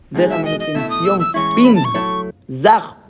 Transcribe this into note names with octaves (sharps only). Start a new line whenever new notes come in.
E2 B2 G#3 D#4 G#4
E5
D#5
D#5
B2 A3 E4 E5
D#6
E6
E6
A2 E3 G#3 C#4 E4 C#6
B5
A5
C#6
F#3 A3 E4 A4 C#5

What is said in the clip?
de la manutención fina, Zach